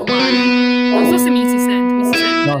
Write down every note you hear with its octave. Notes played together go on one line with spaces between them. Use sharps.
B3
C4
B3
E4